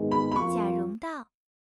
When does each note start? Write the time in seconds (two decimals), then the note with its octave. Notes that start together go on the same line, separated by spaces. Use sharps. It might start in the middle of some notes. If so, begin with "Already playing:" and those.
Already playing: G#2 D#3 G#3 B3
0.11 B5
0.32 B5
0.36 F2 F3 A#3 F4 C#6